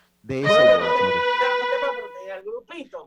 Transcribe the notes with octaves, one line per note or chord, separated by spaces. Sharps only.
D#5
B4